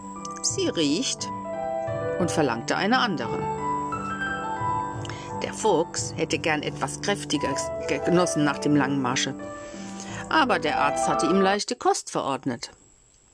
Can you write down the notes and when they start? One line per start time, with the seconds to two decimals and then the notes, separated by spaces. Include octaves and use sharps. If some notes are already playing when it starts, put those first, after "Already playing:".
Already playing: G2 B5
0.15 E3 D6
0.50 G1
0.84 A3
1.19 G2 B5
1.44 E5
1.52 E3 G5
1.70 E5
1.87 G1 D5
2.01 B4
2.14 D5
2.21 G1
2.56 D3
2.90 G3
3.23 D2 A4
3.41 A5
3.58 D4 B5
3.92 G2 E6
4.10 G6
4.21 G6
4.27 E3 E6
4.44 A5
4.56 G1 B5
4.69 A5
4.95 G1
5.29 G2 A5
5.63 E3 A5
5.98 G1
6.31 G1
6.66 D2
7.00 D3
7.34 E1 B5
7.52 E5
7.69 A3
7.81 B4
7.85 A4
7.97 G5
8.02 E3 E5
8.20 D5
8.36 G3 D5
8.54 A4
8.71 G2 A4
9.05 D4
9.39 A2 D5
9.74 G3
10.07 A1
10.42 B3
10.66 G5
10.76 E3 E5
10.93 G5
11.03 D6
11.10 A3 E6
11.28 D6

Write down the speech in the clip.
sie riecht und verlangte eine andere. Der Fuchs hätte gern etwas Kräftiges genossen nach dem langen Marsche aber der Arzt hatte ihm leichte Kost verordnet.